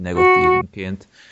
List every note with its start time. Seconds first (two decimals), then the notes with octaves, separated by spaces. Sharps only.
0.16 F#4